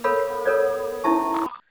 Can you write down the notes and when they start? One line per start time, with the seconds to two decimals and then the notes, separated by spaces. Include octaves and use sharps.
0.04 A4 A#4 C#5 F5 B5
0.45 A4 A#4 C#5 D5
1.04 C#4 D#4 E4 E5 A5 C#6